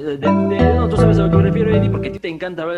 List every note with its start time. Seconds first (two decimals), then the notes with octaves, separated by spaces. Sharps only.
0.23 G2 G3 E4
0.59 E2 E3 B3
0.96 A1 A2 E3 A3
1.33 G1 G2 E3
1.70 A1 A2 G3